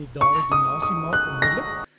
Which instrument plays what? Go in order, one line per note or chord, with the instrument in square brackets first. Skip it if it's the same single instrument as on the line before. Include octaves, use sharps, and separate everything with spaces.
[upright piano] C#6
D#6
D#6
F#6
A#6